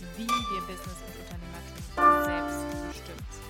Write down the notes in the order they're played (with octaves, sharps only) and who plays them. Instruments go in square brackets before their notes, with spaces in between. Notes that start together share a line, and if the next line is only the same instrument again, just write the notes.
[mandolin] D6
[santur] D4 F4 D5